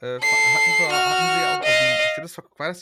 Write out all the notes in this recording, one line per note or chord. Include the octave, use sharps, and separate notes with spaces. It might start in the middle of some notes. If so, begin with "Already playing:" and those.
A4 C7
F#4 F6
D#5 F5